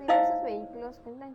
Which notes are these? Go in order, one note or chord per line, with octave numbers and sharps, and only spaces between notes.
D#4 E4 C5 D#5 F5 E6